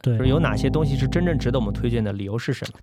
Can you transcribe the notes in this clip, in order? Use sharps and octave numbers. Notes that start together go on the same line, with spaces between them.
A1 G#2 C3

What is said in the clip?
对，就是有哪些东西是真正值得我们推荐的，理由是什么？